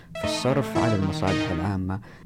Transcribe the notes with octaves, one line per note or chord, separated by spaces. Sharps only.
E5
A3 D#4 D#5
A3
D#3 E4 E5
D#3
D#3 D#4 D#5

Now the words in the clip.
في الصرف على المصالح العامة